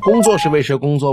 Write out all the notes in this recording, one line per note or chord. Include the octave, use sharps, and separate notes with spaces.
C6
C#5
B5
E5
G#5